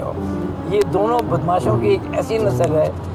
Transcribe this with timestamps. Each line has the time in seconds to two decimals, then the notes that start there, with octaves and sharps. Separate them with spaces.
0.12 C#4
0.17 G3 D4
0.33 F3
0.42 F#3
0.55 C#4
0.67 F3
0.91 D#3 D#4
1.28 C3
1.61 B2
1.66 A#2 E4
2.02 D4
2.24 C4
2.32 C#4
2.40 B2 D4
2.64 D4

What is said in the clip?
ہو، یہ دونوں بدماشوں کی ایک ایسی نسل ہے